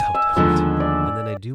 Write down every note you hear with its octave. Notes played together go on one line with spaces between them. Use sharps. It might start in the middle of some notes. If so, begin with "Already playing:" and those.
Already playing: G#5
E5
D#2 D3 F3 G#3 B3 E5
D5